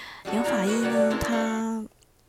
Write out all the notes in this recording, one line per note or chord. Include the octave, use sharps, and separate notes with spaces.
G3 G#3 F#4 A4
A#3 E4 D5 A#5
G#3 F#4 B4
G3 A#3 B3 F#4 D5
G#3 C4 D4 E4 A#4
F#4 F5